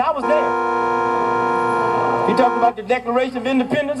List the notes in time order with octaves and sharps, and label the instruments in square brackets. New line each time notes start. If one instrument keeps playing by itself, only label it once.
[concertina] B3 F4 A#4 G#5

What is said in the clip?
I was there. He talked about the Declaration of Independence.